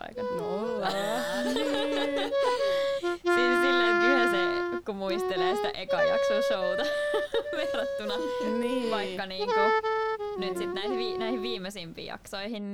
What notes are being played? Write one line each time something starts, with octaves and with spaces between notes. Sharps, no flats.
B4
G#4
B4
C#5
F5
D5
C#5
C#5
B4
C#5
F4
F4
F4
F#4
F#4
G#4
C#5
D5
C#5
D5
C#5
D5
C#5
C#5
B4
G#4
B4
A4
A4
G#4
F#4
F4
F#4
G#4
F#4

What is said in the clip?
aikana. No ollaan. niin. Siis silleen, että kyllä se, kun muistelee sitä eka jakson showta verrattuna niin. vaikka niinku, nyt Niin. näihin, vi- näihin viimeisimpiin jaksoihin,